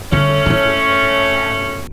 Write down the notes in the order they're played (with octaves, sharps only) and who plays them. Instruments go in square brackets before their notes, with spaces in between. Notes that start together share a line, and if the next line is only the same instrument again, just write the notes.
[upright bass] D3 G3 [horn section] A3 C#4
[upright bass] D#4 E4